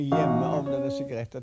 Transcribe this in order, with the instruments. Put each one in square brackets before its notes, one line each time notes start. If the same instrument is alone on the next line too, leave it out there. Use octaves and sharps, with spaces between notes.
[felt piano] A1 D#4 F#4 F5
C#4 C#5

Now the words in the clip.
hjemmeavlede sigaretter